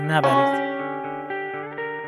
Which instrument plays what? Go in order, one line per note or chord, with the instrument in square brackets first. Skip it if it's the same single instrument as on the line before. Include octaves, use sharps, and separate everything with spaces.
[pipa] C#4